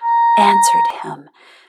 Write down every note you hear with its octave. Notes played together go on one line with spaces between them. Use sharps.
A#5